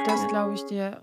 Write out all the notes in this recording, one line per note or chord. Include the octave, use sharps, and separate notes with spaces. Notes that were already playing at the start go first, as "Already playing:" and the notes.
Already playing: C#4 G#4
B5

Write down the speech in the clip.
Das ja. glaube ich dir.